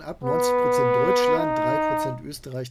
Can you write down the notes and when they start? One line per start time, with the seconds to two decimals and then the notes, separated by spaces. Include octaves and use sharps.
0.24 B3
1.39 D#4